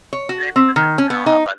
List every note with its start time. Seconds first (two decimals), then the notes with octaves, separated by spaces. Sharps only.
0.13 C#5
0.29 F#4
0.56 C4
0.76 D#3
0.98 C#4
1.10 B3
1.26 D#4